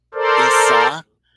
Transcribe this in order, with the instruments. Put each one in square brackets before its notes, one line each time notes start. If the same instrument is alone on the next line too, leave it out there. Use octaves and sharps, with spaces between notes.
[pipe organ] A4 A#4 C5 D5